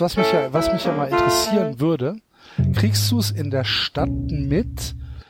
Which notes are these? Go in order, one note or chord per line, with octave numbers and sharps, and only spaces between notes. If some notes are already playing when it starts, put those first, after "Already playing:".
A3 C#4 E4 A4
F#3 A3 E4
D2 C#3 F#3 A#3 C#4
A3 F4
A3
F2 C3 F#3
G#2
D1 B1 C#4